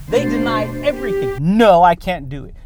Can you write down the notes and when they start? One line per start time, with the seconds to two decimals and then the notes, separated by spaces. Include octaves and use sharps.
0.11 B2 A3 D4 C5
0.91 G4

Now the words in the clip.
They deny everything. No, I can't do it.